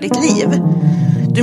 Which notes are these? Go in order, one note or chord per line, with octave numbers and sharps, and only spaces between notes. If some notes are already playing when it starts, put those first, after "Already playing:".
Already playing: D4 D#4
B3
G#3
F3
D#3
D3
B2
A#2